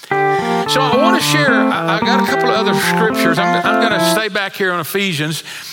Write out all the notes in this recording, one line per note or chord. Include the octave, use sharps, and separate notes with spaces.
D3 G4
F3 A#3
D3 A4
A3 C4
D3
A3 C4
E3
G3 A#3
E3 G4
G3 A#3
F3
A3 C4
F3 F4
A3 C4 F4
F3 E4